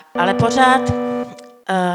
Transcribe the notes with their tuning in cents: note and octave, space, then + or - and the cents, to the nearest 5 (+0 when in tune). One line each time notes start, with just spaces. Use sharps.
B3 -15 D5 +0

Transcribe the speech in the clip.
ale pořád, uh,